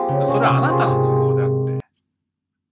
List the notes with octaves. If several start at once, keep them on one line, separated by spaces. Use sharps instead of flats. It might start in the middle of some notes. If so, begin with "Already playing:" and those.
Already playing: F3 G#3 A#3 C4 D#4 G4 C5
C#3
C3 C#4 G#4 C#5 F5
C3
C3 F3 C4 F4 G#4
G#2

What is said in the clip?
それはあなたの都合であって、